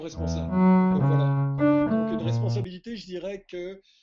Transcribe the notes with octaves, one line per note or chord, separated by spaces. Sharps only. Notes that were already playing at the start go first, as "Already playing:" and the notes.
E2
F#3
C#3
D4
A3
A#2